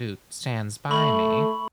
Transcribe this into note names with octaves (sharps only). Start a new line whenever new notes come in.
A3 B5 C#6 F#7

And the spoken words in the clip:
who stands by me,